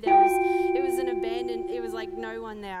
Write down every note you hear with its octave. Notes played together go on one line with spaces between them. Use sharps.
F4 F#4 G5 D7